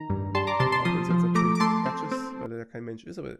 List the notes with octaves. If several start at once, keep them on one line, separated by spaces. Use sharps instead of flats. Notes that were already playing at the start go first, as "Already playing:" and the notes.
Already playing: D#3 A#5
G2
G3 A5 C6
A#5 D6
C3 A5 C6
A5 C6
F3 C6 D#6
F3
A3 A#5 D6
D6
A3 A5 C6
C4
C4